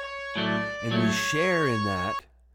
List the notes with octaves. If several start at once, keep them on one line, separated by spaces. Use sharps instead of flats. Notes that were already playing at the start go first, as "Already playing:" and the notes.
Already playing: C#5
A2 F#3 A3 D5
A2 F#3 A3 C#5